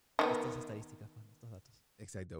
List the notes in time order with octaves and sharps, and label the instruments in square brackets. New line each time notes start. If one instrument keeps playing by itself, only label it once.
[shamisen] D#3 A#3 B3